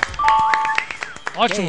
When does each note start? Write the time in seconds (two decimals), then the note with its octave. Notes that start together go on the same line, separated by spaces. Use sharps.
0.19 D6
0.24 A5
0.28 C#6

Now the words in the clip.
também. Ótimo.